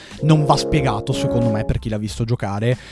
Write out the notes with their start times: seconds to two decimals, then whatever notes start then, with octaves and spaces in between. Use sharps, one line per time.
0.19 C#3 G#3 F4 A#4 C5
1.08 E3 F#3 G#3 C#4